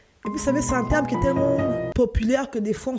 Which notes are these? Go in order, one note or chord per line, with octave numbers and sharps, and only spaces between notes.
G#3 C6
B2 B5
B2 C6
B3 G#5
F3 B5
C2 D#5
C2 D#5